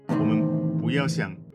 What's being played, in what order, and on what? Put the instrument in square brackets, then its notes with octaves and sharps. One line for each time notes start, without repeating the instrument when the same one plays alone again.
[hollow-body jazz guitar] E2 A2 C3 D#3 C4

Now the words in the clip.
我们不要想